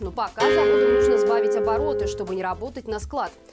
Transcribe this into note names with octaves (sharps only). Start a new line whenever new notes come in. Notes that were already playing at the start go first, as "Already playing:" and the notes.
G#3 C4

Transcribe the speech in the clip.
Но пока заводам нужно сбавить обороты, чтобы не работать на склад.